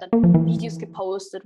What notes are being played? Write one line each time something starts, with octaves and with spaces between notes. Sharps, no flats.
A#3
F3
E3